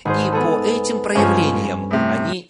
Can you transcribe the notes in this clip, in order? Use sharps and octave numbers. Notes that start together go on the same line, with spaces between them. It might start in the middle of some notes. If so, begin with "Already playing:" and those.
G#1 G#4 C5
B3 G#4 A4
C#2 G2 F3 C#4 G#5
A2 C3